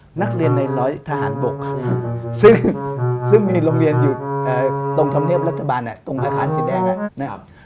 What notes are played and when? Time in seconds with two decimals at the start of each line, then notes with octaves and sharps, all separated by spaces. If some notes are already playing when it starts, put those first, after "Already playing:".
0.16 A#2
0.39 B2
0.62 C#3
1.09 C#3
1.32 C#3
1.55 C#3
1.79 B2
2.02 A#2
2.22 A#2
2.38 B2
2.72 C#3
2.95 B2
3.19 B2
3.42 A#2
3.65 B2
3.88 B2
4.13 C#3
6.17 B2
6.22 C#3
6.45 D#3
6.68 F#3
6.91 G#3